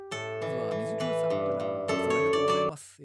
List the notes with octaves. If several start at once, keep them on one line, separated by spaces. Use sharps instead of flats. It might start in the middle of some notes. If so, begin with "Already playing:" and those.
Already playing: G4
A2 A4
E3
E3
E3 B4
G2
G2
F#2 A4
C#5
F#2
D5
F#3 D5